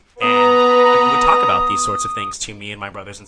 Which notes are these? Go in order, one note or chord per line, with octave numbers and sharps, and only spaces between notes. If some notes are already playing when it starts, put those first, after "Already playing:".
B3 B4 A#5 D#6